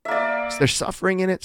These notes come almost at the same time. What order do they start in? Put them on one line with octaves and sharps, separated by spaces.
E5 A#3 D5